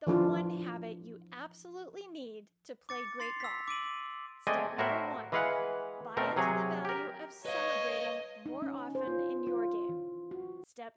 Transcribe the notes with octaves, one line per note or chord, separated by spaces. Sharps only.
E3 F3 D4 F4
D6 A6 C#7
C6 A6 C7 F7
E6 B6
D6 D7 D#7 F#7
G#3 A3 C4 D5 D#5 G#5
A2 E4 F#4 A#4 C5 E5
E3 G#3 B4 F5 F#5
B2 A3 C4 A#4
C3 F#3 G#4 C#5 G#5
G4 A#4
B4 C#5 D#5 F5
D#4
C#4
C5
F4
F4
E3
F#4